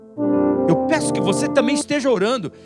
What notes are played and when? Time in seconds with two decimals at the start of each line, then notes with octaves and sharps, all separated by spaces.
0.18 A#2 G3 C4 D4
0.55 C4
0.93 C3 D#3 A#3 D4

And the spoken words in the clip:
Eu peço que você também esteja orando.